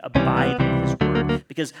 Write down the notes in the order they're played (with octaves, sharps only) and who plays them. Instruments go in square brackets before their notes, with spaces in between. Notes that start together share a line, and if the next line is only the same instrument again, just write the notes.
[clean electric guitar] C#2 C3 E3 G3 C#4
B3
C#2 C3 E3 G3
D2 D3 F#3 A3
A#3
A#3